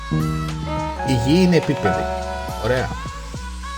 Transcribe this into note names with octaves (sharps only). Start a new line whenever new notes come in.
D#2 D#3
D#4
F#3 G#5
E5 F#5